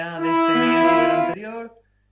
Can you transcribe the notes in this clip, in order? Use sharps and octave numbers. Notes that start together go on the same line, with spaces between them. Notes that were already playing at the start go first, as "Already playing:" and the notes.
E4
B3
F4